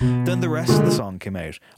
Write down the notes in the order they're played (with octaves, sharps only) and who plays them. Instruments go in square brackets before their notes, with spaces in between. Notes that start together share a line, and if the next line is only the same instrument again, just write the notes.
[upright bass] B2
[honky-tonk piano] A#2 D3 G#3